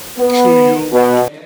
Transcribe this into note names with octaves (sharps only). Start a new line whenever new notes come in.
B3
B2